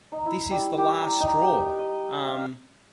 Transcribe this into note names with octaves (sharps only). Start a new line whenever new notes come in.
D#4
E4
G3
G4
A#5
D#4
G4
D#5
F5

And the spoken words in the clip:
this is the last straw. Um,